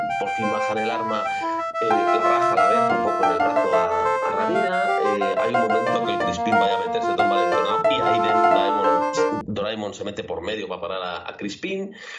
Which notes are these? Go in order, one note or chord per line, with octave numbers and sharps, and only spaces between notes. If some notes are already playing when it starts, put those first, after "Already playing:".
Already playing: F5
G5
G5
C5
G5
G5
E4
E5
G5
E4
E5
E5
F4 G5
E5
F4
E5
E5 F5
A#3
F4 F5
E5
D4 G5
D4 F5
C5 E5
A4 E5
A4
C5
A4
A3
F5
F5
G4
C5
C5 F5
C5 E5
C5 F5
C5 F5
A#3 D5
F4
A#3 D5
A#3
A#4 F5
A#4
A#3
F4
F4 F5
C5
A4 D5
A4
A4 E5
F4
F5
A4
F5
F4
F5
D4 E5
A4
D4 C5
C5
D4 A#4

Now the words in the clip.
por fin bajan el arma, eh, la raja a la vez un poco en el brazo a, Ramira. Eh, hay un momento que el Crispin vaya a meterse todo valentonado y ahí Daemon, Doraemon se mete por medio para parar a, a Crispin.